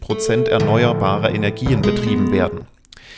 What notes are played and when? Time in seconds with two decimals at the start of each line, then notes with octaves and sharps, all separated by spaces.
0.10 A3
0.60 A2 D3 F3
1.65 D#1 G#1 C#3
1.83 B2 G#3
2.07 B3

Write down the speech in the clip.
Prozent erneuerbarer Energien betrieben werden.